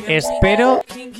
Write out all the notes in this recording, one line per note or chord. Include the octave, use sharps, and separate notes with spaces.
D5 E5 G#5 A5
C#5 E5 G#5 C6 A6
G#4 B4 D#5 F5 F#5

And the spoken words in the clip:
Espero